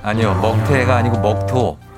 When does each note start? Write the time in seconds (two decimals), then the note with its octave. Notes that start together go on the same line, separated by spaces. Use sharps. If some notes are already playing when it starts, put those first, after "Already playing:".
0.13 A2
0.22 G2
0.31 F#2
0.39 G2
0.49 A2
0.58 G2
0.67 F#2
0.76 G2